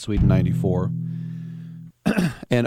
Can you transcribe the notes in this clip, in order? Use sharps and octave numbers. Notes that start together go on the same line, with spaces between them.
B2 E3